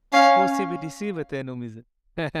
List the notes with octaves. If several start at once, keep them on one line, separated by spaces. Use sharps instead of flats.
C#4 F5